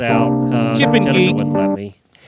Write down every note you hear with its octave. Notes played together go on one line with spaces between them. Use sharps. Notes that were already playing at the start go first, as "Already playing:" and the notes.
C3 A#3 D4
D3 A#3 D4
G3 D4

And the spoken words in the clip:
out. Uh, Chip and Jennifer Geek. wouldn't let me.